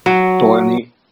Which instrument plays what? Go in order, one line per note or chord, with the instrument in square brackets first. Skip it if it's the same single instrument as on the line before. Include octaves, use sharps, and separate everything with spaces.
[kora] F#3